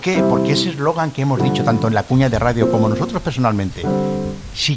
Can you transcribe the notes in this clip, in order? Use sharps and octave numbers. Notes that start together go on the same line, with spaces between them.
C3 E3 G3 C4 E4
G2 D3 F3
A#2 F3 C4
D3 G3 C4